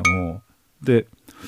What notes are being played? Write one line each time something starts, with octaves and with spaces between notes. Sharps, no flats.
D#6 C#7 D7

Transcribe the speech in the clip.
もう。で